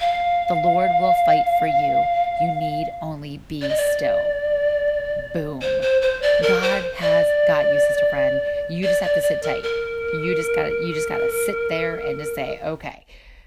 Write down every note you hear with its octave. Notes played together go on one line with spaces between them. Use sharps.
F5
D5
D#5
D5
C5
C5
C5
D5
A#4
C5
D5
D5
D5
D5
A#4
A#4